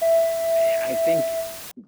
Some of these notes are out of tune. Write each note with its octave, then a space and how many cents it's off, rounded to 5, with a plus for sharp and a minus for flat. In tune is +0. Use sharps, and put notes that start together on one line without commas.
E5 +5